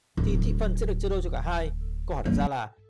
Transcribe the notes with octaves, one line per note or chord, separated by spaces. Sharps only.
D1
G2 A#3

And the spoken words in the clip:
thì thị phần sẽ được chia đôi cho cả hai. Câu hỏi đặt ra là